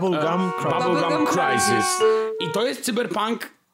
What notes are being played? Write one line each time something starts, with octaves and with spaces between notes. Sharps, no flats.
F#4 A#4
B4
G5
A3 A4
A#4